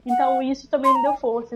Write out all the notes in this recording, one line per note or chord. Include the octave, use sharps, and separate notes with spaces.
F#5
C6
A#5
G#5